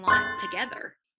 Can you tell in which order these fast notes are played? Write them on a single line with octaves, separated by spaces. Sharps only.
C6 F#6 A6